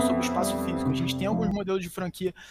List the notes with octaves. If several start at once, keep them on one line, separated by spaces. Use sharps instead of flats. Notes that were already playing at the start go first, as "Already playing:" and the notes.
Already playing: F2 B3 E5
G3
C3
F3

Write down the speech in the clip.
sobre o espaço físico. A gente tem alguns modelos de franquia